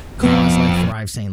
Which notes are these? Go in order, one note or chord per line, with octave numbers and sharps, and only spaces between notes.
F2 B3